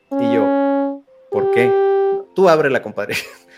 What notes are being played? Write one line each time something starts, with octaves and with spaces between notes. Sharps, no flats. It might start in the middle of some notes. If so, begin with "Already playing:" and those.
C#4
G4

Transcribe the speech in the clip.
Y yo, ¿por qué? Tú ábrela, compadre.